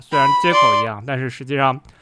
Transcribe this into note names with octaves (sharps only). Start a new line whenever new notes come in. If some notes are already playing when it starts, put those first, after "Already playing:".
B5
D5 C6